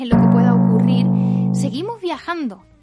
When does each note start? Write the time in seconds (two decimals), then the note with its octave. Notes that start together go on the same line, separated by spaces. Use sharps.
0.12 C3 F#3 A#3